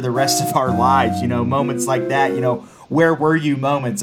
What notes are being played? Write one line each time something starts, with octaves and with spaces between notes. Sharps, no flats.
D#4 F#4 F5
F#2 D#4 F5
B3 F4
E4 C5
C#4 F#4 A#4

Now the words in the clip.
the rest of our lives. You know, moments like that. You know, where were you moments?